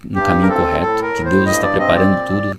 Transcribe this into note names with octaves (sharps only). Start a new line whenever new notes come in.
G2 G4
A#4
C4 A4
A2 A4
A#4
A2
C5
G2 D#5
D5
C4 D#5
D5
A#2